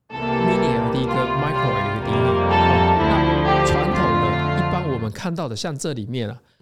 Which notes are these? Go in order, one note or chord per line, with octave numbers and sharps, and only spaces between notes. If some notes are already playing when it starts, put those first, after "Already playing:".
C2 C3 E3 G3 A#3 A4
C2 C3 G3 F4
F4
F2 C3 G3 A#3
A4
D2 D3 F3 E4
G4
F2 D3 A3 F4